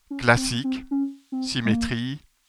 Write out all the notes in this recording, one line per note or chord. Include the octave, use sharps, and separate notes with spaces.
C#4
C4
C4
C#4
C4
G#3
A#3